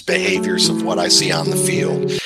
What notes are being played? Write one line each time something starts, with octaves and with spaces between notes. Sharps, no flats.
F#3
A3
E3
G3
D3
F#3
C#3
F#3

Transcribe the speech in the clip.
behaviors of what I see on the field,